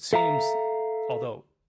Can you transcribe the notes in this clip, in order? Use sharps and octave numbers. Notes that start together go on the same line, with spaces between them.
A4 E5 F5 A#5